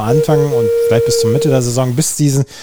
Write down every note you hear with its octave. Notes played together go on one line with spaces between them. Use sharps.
A#4
A#4
A#4